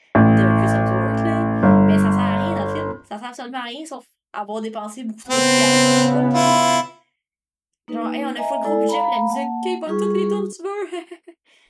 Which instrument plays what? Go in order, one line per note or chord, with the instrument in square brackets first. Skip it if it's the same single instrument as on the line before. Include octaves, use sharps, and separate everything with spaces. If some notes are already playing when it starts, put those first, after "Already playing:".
[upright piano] A1
G1
[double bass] C#3 B3 [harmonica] C4
[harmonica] E4 F4
[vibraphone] A#3 D#4 B4
D#5 E5 G#5 A#5
G#3 E4 A4 D5 G#5
F5 A#5 B5
A#3 F#5 A5
G3 F4 G#4 C#6